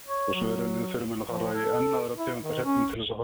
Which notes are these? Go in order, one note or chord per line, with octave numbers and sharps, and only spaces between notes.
C#5
F#3
F3
A4
E4
D#3
C#4